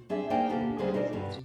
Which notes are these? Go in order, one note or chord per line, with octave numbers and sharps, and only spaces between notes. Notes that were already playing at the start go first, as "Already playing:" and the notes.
C4 D4 G#4 E5
A#3 D#4 C5 D5 G5 G#5
D3 A#3 B3 D4 G4 A4
D2 C#3 G3 G#3 G#4 C5
D4 D#4 A4 A#4 C#5 D5
G2 B2 D3 G3